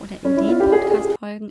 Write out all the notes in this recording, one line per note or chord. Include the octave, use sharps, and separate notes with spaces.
C#4
E4
F4
G4
G#4
G#4